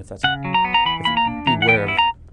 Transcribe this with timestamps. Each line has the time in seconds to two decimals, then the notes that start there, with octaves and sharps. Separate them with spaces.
0.24 C#3 F#5
0.45 F#3
0.54 A#5
0.64 B3
0.74 A#5
0.86 E3 B5
1.05 A#3 B5
1.17 A#5
1.27 D4
1.47 E3 A#5
1.62 F#5
1.67 B3 G5
1.88 E4
1.98 A#5